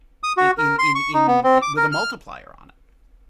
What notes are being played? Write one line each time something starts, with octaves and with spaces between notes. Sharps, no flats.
D#6
F#4
A#4
C6
C#6
D#4
B3
C4
D6
A#4
F6